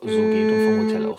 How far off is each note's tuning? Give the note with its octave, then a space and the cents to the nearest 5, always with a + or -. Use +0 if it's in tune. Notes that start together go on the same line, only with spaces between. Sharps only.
A3 -20